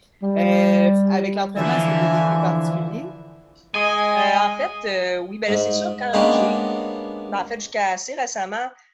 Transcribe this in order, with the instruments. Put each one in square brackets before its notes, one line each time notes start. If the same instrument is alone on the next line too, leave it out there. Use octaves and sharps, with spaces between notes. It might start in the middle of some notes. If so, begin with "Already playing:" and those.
[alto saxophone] G3
[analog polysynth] D3 E3 F3 [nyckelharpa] E5 G#5
[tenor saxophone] G#3 [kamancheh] D#5 [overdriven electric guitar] G#5
[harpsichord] G#2
G#3 A#3 B3 C#4 D4 G4